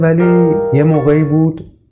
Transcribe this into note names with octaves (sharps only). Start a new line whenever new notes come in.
G4 A#4 D5 D#5 F5 G5
C#6 A6